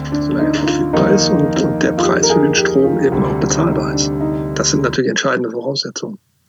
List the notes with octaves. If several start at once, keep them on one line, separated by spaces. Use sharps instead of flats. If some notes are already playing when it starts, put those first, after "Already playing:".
Already playing: D2 C4
D4
D4
D#4
D#4
F4
F2 D#3 A#3 D#4 G4
F4
G4
A#4
G#4
G4
F4
D2 C3 G3
D#4
D4
D#4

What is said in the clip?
solange er verfügbar ist und, und der Preis für den Strom eben auch bezahlbar ist. Das sind natürlich entscheidende Voraussetzungen.